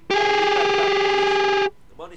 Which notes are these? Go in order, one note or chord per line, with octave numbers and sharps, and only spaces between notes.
G4 G#4